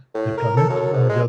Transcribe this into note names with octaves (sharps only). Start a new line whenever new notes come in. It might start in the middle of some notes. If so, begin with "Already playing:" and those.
A2
A#4
A4
F#2
G#2
G#3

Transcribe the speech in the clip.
des planètes où il y a